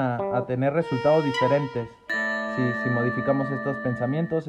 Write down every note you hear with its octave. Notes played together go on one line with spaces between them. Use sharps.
G3
A#4
B5
A3 E4 D5 A6 A#6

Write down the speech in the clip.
a, a, tener resultados diferentes si, si modificamos estos pensamientos,